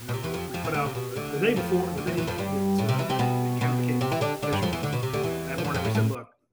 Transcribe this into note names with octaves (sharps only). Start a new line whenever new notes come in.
B2
C3
E2 E3
F2 F3
F2 F3
E2 E3
D2 D3
C3
B2
D2 D3
F2 F3
D2 D3
E2 E3
E2 E3
F2 F3
G2 G3
A2 A3
C3 C4
E3 E4
C3 C4
B2 B3
B2 B3
C3 C4
E3 E4
D3 D4
D3 D4
G2 G3
F2 F3
E2 E3
D2 D3
B2
C3
D2 D3
E2 E3
F3
E2 E3
F2 F3
A2 A3
A2 A3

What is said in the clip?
You know, we put out the, the day before, the day that uh, it kind of became official. That morning, we said, "Look,